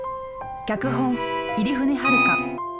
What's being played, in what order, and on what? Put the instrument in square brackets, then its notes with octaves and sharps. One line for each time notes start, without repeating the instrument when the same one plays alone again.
[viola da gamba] C3 A3
E4 B4
[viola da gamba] C#3 B3 C4 [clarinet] D#6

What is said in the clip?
脚本入船遥。